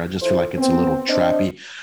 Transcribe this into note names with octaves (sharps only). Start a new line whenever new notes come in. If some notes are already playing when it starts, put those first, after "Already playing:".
F3 E4 A4 C5
B3 C4
D4 C5 D#5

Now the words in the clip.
I just feel like it's a little trappy.